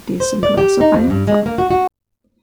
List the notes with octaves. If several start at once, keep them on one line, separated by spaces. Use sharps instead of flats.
C5
D5
G4
D#4
F2
G2
G#3
A#3
F#4
F#4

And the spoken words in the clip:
det, som du er så bange for.